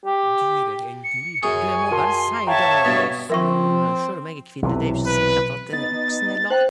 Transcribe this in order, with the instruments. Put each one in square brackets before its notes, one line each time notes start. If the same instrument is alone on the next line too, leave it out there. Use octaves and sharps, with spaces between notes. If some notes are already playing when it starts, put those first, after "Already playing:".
[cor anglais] G4
[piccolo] C#7
[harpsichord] F#2 G#4 [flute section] G#5 [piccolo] C#6
[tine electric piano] F#4 A#4 A5 [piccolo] C6
[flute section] C#5 E5 C#6 [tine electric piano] F5 G5 A#5 [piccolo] A5
[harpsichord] G2 B2 [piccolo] A6
[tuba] F3 [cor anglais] C4 [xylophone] A#4 E5 C#6
[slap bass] B1 C3 E3
[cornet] B4
[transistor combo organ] B3 D#4 [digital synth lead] A6
[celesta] C5 G5 [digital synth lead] F#6